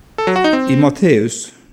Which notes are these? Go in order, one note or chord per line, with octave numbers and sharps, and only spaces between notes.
A4
F#3
F#4
D#4
C4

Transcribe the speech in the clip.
i Matteus